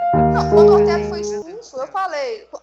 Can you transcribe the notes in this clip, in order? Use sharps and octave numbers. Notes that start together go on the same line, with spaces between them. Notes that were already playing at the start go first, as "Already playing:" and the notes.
Already playing: F5
D#2
G#3